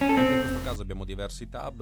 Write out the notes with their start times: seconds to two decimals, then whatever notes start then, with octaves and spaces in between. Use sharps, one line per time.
0.01 C#4
0.09 A4
0.17 C4